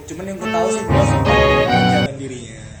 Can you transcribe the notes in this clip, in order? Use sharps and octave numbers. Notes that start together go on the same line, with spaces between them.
A3 A4
D#2 G#2 C#3 C4 D#4
C#2 B2 G#4 C#5 D#5 A#6
A#1 F#2 B2 F#5 G5